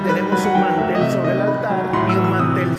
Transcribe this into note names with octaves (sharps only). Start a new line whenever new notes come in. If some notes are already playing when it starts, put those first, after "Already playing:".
Already playing: G3
D#3 B4
F#3 B4
F#5
D#3 G5
A3 E5
D#5
C3 E5
D#3 D#5
D#3 B5
F#3
A2 C6
E6
E3
E6
C3 D#6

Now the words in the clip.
tenemos un mantel sobre el altar y un mantel